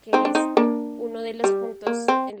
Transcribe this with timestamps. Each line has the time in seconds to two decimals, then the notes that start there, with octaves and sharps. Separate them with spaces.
0.13 C4 D#4
0.25 D4
0.35 C4 D#4
0.57 A#3 D4
1.44 G3
1.87 A#3
2.08 C4